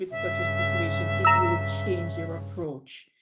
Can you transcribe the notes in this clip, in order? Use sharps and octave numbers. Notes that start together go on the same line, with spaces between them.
G2 C#3 E5
A#5 E6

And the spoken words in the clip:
with such a situation, if you would change your approach.